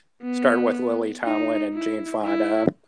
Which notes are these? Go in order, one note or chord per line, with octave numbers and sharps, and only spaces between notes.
B3
D#4
E4
E4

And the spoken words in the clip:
started with Lily Tomlin and Jane Fonda.